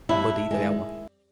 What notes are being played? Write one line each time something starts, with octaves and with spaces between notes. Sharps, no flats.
G2 E4
D#3 G#3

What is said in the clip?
botellita de agua.